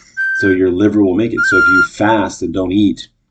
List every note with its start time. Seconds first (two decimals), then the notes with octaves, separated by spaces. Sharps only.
0.17 G6
1.38 F6
1.44 G6
1.52 F6